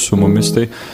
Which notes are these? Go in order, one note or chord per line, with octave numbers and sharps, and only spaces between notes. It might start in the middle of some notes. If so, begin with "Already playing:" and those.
E3 G#3 D#4 G#4